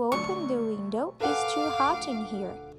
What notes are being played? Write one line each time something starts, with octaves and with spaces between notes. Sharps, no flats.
D2 F#3 D4 C#6
A4 B4 F5 F#5 G#5 D6